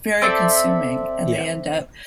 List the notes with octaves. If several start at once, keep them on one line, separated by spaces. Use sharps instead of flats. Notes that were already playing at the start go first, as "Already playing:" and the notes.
C4 A4 D5 E5